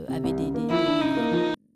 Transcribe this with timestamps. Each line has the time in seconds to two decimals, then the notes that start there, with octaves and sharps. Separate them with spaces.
0.08 C3
0.24 C2
0.39 C#3
0.54 A#3
0.70 F3 E4
0.86 D4
1.01 C#3 D#4
1.17 A#3
1.32 F3